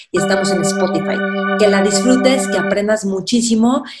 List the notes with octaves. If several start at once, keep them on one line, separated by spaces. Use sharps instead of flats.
G3 D5 F#5